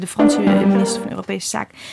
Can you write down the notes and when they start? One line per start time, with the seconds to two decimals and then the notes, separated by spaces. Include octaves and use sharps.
0.19 B3 D4
0.47 G3
0.75 A#3